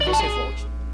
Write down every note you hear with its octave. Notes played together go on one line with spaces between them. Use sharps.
D5
F#4
A5
G#4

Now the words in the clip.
você volte.